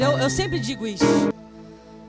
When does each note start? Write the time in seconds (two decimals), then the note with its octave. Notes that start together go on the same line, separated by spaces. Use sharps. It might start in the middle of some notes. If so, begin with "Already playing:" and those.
0.01 C3 A#6
1.00 B2 E3 G#3 C#4 D4 A#4